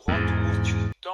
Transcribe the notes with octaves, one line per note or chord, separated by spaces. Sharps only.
E2 G#2